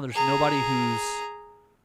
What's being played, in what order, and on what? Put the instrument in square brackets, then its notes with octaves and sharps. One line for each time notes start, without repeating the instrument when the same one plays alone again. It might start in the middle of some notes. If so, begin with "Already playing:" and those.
[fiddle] G#4 A#5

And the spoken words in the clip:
there's nobody who's